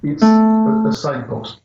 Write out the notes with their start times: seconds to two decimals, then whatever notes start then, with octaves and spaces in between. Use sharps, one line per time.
0.22 A3